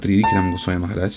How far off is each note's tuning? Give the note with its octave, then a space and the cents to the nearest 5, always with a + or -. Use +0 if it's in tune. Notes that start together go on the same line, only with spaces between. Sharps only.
A5 +35